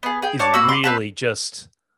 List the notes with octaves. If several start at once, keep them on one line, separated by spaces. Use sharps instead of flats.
B3 G#4
G#4 G5
D4 C#5 A5 D6
A#3 F#4 B5 E6
C6 D6
C4 B4 A5